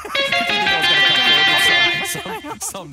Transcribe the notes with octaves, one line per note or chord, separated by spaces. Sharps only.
C#5
F5
G#4
G4
F4
G4
F4
G4
F4
G4
F4
G4
F4